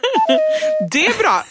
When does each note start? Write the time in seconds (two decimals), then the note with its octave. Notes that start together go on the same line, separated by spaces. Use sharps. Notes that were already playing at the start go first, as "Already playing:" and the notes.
0.14 A5
0.27 E5
0.38 D#5
0.61 D#5